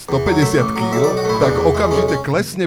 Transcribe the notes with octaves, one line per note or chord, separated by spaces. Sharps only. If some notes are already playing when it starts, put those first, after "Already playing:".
E2
F#3
A3 E5
A1
F#3
B1 E5
D5
B1
F#4
A3 E4
E2 D4
E2
G#3
B1 C#4
C#4